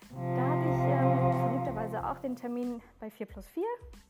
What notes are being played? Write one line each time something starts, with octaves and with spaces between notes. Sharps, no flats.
C3 F3